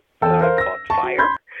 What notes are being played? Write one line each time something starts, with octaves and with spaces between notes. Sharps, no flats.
E2 A4 G5
A#4 C5 F5
E6 A#6
A5 C#6
F#4
B5 C6 G6 G#6